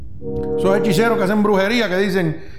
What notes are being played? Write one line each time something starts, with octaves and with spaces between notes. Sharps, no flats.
C#3 G#3 D#4 F#4 A#4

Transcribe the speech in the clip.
esos hechiceros que hacen brujería, que dicen,